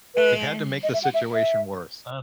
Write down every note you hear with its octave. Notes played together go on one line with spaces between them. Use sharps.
B4
D#5
E5
F#5
E5
E5